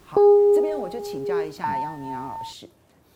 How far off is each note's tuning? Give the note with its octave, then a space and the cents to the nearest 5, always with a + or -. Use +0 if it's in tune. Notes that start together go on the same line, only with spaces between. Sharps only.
G#4 -25
A5 +45